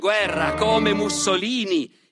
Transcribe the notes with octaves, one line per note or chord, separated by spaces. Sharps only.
D#2 D3 F3 D#4
D4